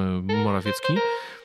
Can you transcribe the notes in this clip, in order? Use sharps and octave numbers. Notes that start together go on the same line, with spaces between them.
A4
A#4
C5
C5
A#4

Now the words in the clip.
Morawiecki